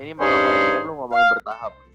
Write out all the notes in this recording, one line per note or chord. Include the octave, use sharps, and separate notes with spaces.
G2 C#4 D#4 G#4 C5
F5